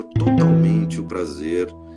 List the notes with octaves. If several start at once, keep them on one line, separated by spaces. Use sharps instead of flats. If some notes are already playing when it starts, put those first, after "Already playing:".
A2
C4
E3